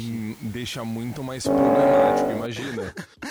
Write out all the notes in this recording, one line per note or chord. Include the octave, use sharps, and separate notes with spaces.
G1 C#4